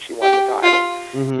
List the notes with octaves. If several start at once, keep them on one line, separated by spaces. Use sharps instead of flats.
G4
F4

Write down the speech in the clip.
she won the title. Mhm.